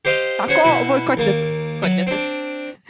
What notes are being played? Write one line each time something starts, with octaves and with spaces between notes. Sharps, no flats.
G4 C5 D#5 F5
C#4 F#4 C5 C#5
B2 E4 F#4
D#2 A#3
F#3
C4 D4